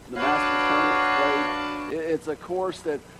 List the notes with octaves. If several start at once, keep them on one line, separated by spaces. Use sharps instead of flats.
D4 F#4 B4 C#5 F5